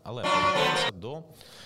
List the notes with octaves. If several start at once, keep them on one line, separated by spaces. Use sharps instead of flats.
F#3 D4 F4
F#3 B3 A4 C5
A#3